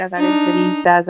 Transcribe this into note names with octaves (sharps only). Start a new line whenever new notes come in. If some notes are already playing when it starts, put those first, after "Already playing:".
D4 D#4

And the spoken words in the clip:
a dar entrevistas,